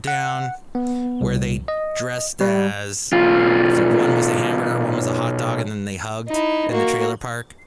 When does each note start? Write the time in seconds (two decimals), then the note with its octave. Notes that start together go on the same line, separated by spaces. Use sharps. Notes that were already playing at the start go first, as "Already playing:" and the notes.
0.07 F#5
0.75 B3
1.21 C2
1.68 D#5
2.41 G3
3.13 B1 F4
6.28 D#4 E4
6.71 A#3 F#4